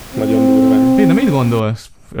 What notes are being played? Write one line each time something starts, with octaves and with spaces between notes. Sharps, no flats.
C4